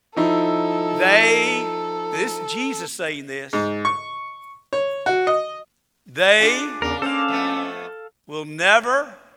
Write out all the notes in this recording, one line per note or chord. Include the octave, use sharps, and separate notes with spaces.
F3 D#4 E4 A4
G#2
C#6
C#5
F#4
D#5
D4 F4 G#4
E2 C#3 D4 A#4
A#3 C#4 A4 C5 F5
F2 A3 B3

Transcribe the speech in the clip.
they, this Jesus saying this, they will never